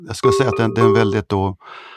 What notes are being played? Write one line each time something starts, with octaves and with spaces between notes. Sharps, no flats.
G4
A4
G4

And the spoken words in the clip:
Jag skulle säga att det, det är en väldigt då